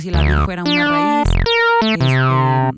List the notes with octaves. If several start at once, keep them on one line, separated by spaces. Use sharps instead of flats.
D2
D4
F1
A#4
A3
C3